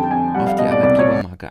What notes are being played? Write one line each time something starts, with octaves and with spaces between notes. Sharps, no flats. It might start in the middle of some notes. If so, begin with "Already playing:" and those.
Already playing: F2 D3 G3 G5 A5
F2 G#5
G3 F#5
F5
B2 D#5
D5
C2 D5
C#5